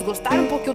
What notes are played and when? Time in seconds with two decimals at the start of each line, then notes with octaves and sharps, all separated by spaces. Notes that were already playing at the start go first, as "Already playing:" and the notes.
Already playing: G2 D#3 F#3
0.31 G2 D3 A3 C4 D#4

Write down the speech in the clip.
gostaram porque o